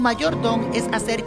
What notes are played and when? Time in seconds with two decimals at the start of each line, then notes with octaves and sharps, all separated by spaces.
0.25 E2 C#3 F3 G#3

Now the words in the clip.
mayor don es hacer